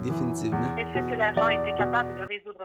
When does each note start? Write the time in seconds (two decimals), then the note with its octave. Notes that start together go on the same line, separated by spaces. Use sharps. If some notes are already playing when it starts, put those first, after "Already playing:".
Already playing: F#2
0.10 E3
0.52 E2
0.95 B2
1.36 E2 D5
1.79 B2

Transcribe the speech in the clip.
définitivement. Est-ce que l'agent était capable de résoudre